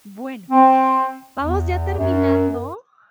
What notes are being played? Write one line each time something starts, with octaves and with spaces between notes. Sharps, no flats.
C4
E2
F#2